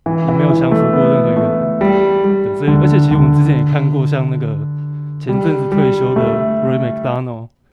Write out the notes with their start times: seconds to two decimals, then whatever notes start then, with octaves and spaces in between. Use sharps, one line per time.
0.06 E3
0.29 E3
0.50 E3
0.71 A3
0.93 B3
1.37 A3
1.81 G3
2.24 G3
2.68 D3
3.11 D3
5.29 G3
5.72 G3
6.16 A3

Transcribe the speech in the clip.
也没有降服过任何一个人。对，所以而且其实我们之前也看过，像那个 前阵子退休的 Rory MacDonald。